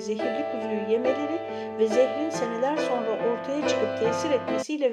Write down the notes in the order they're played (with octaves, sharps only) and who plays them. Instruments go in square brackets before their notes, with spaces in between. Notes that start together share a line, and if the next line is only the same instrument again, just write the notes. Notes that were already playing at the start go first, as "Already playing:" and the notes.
Already playing: [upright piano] A3
E4 G4 D5
A3
E4 G4 D5
A3
E4 G4 D5
F3
C4 E4 B4 D5
F3
C4 E4 B4 D5
F3
C4 E4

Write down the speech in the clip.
zehirli kuzuyu yemeleri ve zehrin seneler sonra ortaya çıkıp tesir etmesiyle